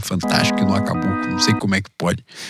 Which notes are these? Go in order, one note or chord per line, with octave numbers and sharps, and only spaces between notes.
G#3 B3
B3 D#4